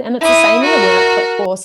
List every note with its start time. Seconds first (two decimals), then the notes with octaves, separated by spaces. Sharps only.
0.21 E4 D#6
0.62 F#4 A#4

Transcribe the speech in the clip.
And it's the same in the workforce.